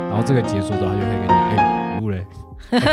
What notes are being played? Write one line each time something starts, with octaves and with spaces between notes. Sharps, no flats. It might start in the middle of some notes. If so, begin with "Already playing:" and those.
Already playing: F3 C4
A#2
D#4
F#4
A#3
F3 A#5
A#3 G#5